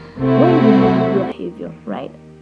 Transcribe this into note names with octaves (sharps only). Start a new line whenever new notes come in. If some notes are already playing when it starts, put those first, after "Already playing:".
C3 A3 C4 E4 F#4